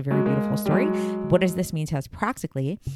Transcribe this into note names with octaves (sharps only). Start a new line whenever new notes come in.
F#3 G#3
G#3 A#3
G3
F#3 G#3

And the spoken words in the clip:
very beautiful story. What does this mean to us practically